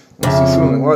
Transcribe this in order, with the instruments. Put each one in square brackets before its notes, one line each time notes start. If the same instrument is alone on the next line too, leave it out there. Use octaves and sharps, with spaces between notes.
[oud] F2 [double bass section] C#3 [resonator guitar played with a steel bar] D4 E5